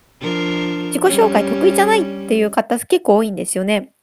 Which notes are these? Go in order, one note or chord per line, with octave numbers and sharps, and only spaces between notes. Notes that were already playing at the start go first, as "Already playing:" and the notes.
F3 D4 A#4
G3 C#4